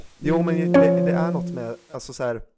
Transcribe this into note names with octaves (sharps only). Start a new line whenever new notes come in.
F3
C#4 C#5